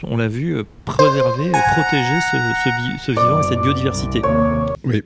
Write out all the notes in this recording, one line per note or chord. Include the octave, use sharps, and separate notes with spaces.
C5
F#5 G#5 A#5
F#1 B2 D5
C2
D#2 C3 A#3 C#5